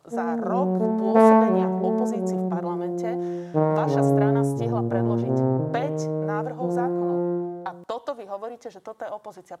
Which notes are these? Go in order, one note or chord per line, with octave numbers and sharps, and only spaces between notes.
A#3
F#3
A3
A3
F#3
A3
F#3
F3
D#3
C#3
A#2
A#2
C3
D#3
F3